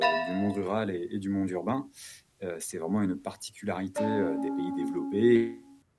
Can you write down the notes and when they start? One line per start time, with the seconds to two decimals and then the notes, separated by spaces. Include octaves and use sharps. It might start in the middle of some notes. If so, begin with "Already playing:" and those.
0.01 E5 F5 B5 A6 E7
3.96 C#4 D5 A5